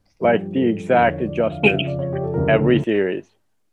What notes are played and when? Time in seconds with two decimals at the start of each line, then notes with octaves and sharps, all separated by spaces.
0.21 G2 F3 G4
0.56 A4
0.92 E2 D3 F3 A#4
1.10 C#5
1.27 D5
1.39 E5
1.51 F5
1.63 F2 C#3 F3 F5
1.74 E5
1.87 D5
1.99 C#5
2.13 G4
2.23 A4
2.33 D2 C#3 F3 A#4
2.52 A4